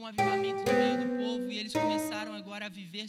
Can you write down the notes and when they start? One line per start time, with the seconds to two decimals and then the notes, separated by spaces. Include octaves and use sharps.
0.18 G4
0.66 B3 C4
1.75 D#4